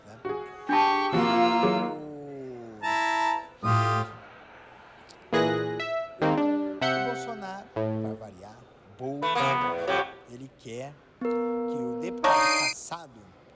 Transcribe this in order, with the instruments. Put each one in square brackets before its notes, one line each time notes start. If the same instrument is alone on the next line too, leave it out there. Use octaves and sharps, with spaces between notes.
[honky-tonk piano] F#4 G#4
[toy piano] D4 A5 [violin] G4 C#6
[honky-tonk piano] C3 F3 F#4 [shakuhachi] A#3 [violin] F4 E6
[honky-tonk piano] F#3 [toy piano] G#4
[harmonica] E4 A5 A#5
[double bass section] A2 [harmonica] F4 G4 D#6
[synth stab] A#2 E3 G#4 F#6 A#6
E5
D#3 A#3 C4 D#4
D4
C3 E5 F#5 G6 C#7
A2
[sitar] A3 [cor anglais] B4
[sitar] C3 A#3 [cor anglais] B3
[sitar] E2
[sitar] F2 A2 F#3 [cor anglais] G4
[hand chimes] B3 A#4
[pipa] A#3 D4 C#5 [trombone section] D#4 [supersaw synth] C7 D7 D#7